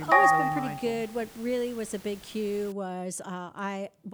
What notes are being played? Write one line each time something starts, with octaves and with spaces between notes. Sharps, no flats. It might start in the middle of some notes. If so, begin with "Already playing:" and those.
C#5 G5 G#5 C#6 D#6 A#6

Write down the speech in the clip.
Mm. I've always really been pretty mindful? good. What really was a big cue was uh, I